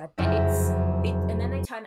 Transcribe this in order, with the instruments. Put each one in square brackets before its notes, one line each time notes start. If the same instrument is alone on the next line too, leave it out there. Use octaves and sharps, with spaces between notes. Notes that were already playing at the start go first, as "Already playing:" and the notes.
[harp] F#1 F2 E4 E5